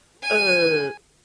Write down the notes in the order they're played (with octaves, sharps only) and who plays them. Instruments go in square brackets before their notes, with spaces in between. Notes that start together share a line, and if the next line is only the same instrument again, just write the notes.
[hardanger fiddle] G#5